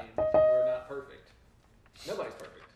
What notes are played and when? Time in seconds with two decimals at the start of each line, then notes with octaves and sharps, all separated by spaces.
0.18 D#5
0.34 D#5